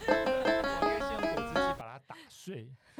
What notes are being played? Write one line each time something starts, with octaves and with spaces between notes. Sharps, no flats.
E4 A4 C5
C4
E4 A4 C5
C#4
E4 G#4
C#4
E4 G#4
A#3
C#4 F#4